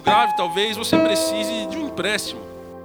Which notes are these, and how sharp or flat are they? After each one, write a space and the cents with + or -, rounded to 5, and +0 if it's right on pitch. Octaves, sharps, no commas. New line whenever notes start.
G#5 +25
E4 -35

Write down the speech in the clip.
grave, talvez você precise de um empréstimo.